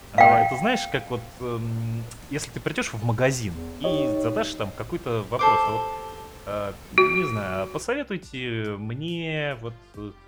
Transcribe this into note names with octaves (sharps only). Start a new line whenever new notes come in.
F5 G5
E2
D#4 G4 C#5 D#5
A4 C5 D6
F#4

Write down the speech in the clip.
А, Давай. это знаешь, как вот, эм, если ты придешь в магазин и задашь там какой-то вопрос, а вот, э, не знаю, посоветуйте мне вот э,